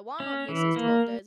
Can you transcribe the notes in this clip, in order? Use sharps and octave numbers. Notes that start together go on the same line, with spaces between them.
C#4
E3
A#3